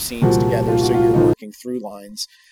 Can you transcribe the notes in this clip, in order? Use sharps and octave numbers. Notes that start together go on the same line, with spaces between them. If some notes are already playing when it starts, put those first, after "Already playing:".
C2 A#2 F3 F#4
F4
F#4
F4
A#2 F3 D#4